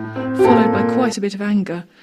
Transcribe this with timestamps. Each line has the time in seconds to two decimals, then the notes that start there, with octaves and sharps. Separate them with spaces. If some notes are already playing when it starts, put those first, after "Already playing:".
Already playing: A2
0.16 C4
0.39 G4
0.44 A#2 A4
0.73 A#2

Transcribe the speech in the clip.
followed by quite a bit of anger.